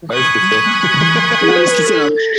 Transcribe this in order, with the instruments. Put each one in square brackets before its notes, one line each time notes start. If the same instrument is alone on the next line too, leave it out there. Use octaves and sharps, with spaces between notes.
[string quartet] G#5 B5 C#6 D#6 F#6